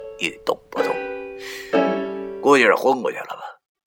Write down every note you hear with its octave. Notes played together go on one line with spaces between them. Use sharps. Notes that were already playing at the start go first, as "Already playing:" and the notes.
Already playing: A4 C#5
C#4 G4 B4
G3 C#4 E4 A4 C#5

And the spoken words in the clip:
一动不动了，估计是昏过去了吧。